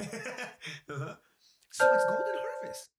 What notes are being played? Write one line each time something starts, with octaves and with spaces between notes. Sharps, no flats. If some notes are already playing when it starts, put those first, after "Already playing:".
C5 D5 A5 F6 G6